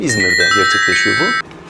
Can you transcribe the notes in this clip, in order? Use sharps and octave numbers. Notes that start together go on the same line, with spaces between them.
A#6
B6
A#6
G6
E6
G6
G#6
B6
C#7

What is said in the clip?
İzmir'de gerçekleşiyor bu.